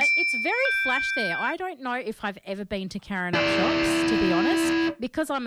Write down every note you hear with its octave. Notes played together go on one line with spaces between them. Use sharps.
D7
G6
E4 D5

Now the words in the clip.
Uh, it's very flash there. I don't know if I've ever been to Karrinyup shops, to be honest, because I'm